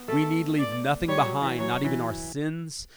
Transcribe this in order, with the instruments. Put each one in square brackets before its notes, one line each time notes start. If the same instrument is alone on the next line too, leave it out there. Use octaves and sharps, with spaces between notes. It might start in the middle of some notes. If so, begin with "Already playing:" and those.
Already playing: [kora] B3
[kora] A3 [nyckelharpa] A4
[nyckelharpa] D5
[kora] G3 [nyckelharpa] C#5
[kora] F#3
E3
[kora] F#3 [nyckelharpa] C#5
[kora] E3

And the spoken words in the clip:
We need leave nothing behind, not even our sins,